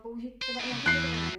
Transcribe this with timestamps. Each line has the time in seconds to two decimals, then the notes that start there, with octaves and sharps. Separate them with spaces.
0.42 C5
0.60 D#2 C#3
0.86 E2 A4 G5 F#6 C7
1.14 A3 E4